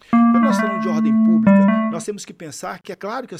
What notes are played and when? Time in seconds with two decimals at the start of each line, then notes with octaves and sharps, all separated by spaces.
0.13 A#3
0.34 A#3
0.43 A3
0.50 G3
0.59 A3
1.47 G3
1.68 A3